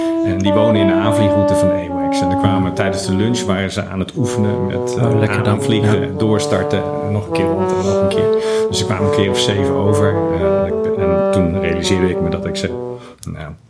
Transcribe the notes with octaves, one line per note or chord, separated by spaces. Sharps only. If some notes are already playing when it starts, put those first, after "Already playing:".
Already playing: E4
D4
E4
D4
C#4
G3
F#3
B2
B2
C#3
B2
C#3
D3
E3
F#3
G3
A3
A3
F#3
D3
B2
C#3
D3
E3
G3
A3
G3
G3
F#3
G3
G3
B2